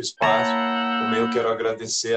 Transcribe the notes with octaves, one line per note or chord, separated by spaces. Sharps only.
A#3 E4 C#5 F#5 A5 A#5 E6 G6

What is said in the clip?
espaço. Também eu quero agradecer